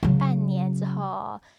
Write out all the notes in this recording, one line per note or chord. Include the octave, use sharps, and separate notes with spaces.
C#3 F#3